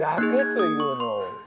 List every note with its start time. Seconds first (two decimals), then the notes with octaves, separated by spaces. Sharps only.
0.18 A#3 D#4 G#4 F#6
0.39 G#6
0.59 D#6
0.80 C#6
1.00 C6